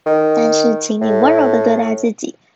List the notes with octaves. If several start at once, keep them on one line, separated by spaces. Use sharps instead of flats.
D#3
A2